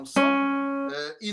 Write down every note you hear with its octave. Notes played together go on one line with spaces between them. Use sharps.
C#4